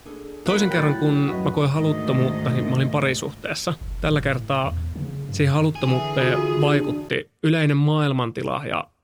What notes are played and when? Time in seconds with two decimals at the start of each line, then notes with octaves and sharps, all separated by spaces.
0.05 D4 G#4 A4
0.46 A#2 D#4 F4 A#4 F#5 B5
0.71 A2 F#3 G4 G5 F#6 A6
1.00 F#4
1.28 F#2 F#4 B4 C#5 D#5
1.75 D2 G#2 D#3 A3 D#5
3.81 F#1
4.08 A2
4.64 E2
4.96 C#3
5.29 F#2
5.76 D3 E3 G#4
6.21 F4 F#4
6.66 D4